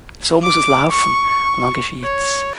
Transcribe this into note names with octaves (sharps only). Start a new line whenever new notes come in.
D6
C#6
C#5